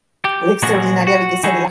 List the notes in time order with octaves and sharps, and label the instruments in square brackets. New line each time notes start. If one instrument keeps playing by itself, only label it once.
[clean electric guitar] G4
A#2 F3 G#3 D4 F#4
F#4
E3 D#4 F#4 G#4 A4